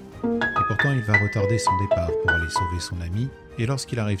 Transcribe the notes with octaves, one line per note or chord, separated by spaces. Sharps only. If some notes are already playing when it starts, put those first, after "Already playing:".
A#3
G#6
D#6
A6
B6
B4
B5
E5
A4
F#6
B5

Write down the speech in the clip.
Et pourtant il va retarder son départ pour aller sauver son ami, et lorsqu'il arrive